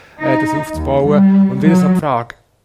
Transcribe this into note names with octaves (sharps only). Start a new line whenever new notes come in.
D#4
D#2
G3
F#3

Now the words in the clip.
äh, das aufzubauen. Und wieder so die Frage,